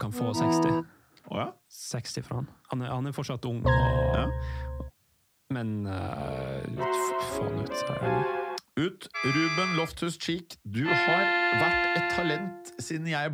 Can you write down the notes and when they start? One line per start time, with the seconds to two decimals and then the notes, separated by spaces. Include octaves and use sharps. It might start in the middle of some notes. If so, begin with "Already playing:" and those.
0.11 B3
0.33 E3 B3 E4 A#5
3.64 C#2 B2 C5 A#5 G#6
6.15 A3
6.78 F#4 C5 E5 A#5 C6
7.30 B3 C#4 E4 G#4
7.68 C5 D5
8.02 F#4 G4 C5 F5 G#5 A5
9.15 G#4 E5 D6
10.85 F4 A5